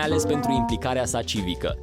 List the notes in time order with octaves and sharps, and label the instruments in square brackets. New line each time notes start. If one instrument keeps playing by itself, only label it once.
[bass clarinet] F#2
G2
B3
A#3